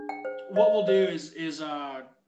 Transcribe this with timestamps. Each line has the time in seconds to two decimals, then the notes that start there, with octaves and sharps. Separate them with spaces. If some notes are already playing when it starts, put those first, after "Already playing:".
Already playing: D4 G#4
0.09 G5
0.25 C5
0.56 C5 D#5
0.88 C5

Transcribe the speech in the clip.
what we'll do is is uh,